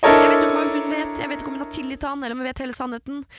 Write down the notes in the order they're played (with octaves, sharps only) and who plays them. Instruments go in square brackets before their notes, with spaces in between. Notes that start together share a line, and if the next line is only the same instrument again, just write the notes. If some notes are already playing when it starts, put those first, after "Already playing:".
[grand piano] D4 E4 A4 A#4 C#5 D#5